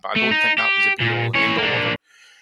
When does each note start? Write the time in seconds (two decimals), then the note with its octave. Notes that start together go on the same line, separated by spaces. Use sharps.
0.16 A3
0.31 D#4
0.58 G4
1.00 A#2
1.35 E3 C#5
1.58 A#3 D4